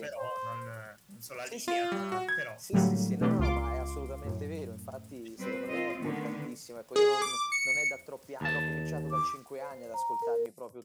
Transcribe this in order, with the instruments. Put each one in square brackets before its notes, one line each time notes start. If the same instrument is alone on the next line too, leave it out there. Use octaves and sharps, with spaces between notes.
[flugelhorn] C5
[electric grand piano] F4
G3
F#4
G#6
[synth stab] A2 D3 F#3 G3 A3 A#3
B2 E3 A3 C4 D4 G4
C#2 F4 C6 D6
F#2 A2
[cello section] G3 C4 B4 C5
C4 F4 D#5
D3 D#3 A3 B3
[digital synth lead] G#4
D6
C#7
[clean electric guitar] D#2 A5
[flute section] D6
[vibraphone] C5
A#5
A#4